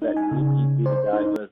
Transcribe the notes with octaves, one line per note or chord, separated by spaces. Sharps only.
D#4
G#5
C#3
C5
D#4